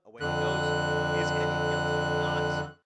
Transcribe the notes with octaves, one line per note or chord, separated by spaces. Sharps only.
F2 D3 F#6